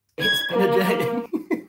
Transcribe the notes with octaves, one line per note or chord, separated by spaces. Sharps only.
G#6
A#3